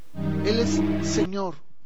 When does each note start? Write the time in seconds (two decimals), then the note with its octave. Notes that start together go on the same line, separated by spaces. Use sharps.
0.13 F#2 D#3 G3 D#4
0.43 E4